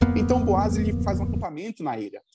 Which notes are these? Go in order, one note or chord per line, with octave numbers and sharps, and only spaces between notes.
D1 F2 A#3 B3